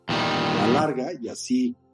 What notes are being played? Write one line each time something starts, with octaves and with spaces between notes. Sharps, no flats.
E2 A#2 D#3 G3